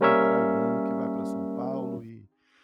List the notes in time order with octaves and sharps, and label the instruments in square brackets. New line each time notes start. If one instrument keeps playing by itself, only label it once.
[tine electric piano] G3 A#3 C#4 A#4 C#5 E5